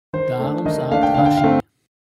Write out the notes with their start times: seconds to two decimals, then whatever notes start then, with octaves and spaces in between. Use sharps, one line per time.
0.13 D#3 C5
0.39 A3 D4
0.65 D#3 D#5
0.91 A3 D4 F5
1.03 G5
1.14 D3 F5
1.26 G5
1.37 F5
1.44 A3 C4